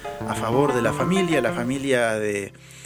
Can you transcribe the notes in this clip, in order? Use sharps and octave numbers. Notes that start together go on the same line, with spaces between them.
G#4 D5 F5
A2
F5 A5
A2
D3 G#5 B5
B3 A5 C6
C6 E6
D3 B5 D6
F3 C6 E6
F4
F4
F3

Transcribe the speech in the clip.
a favor de la familia. La familia de